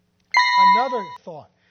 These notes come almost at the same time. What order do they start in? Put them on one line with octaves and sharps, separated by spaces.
C7 B5 A#6